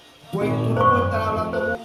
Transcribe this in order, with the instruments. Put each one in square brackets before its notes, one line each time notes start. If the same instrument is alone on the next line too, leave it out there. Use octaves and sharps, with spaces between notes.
[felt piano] G#1 [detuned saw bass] A#2
[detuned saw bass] F#2 [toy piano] C5 C#6
[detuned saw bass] F2
[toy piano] C5